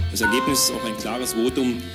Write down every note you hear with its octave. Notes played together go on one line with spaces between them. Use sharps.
C4 C5 A#5 F#6
F#4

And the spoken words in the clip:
Das Ergebnis ist auch ein klares Votum